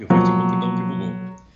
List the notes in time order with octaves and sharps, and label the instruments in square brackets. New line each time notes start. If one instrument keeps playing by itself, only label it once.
[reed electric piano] B2 F3 A#3 [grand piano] F#3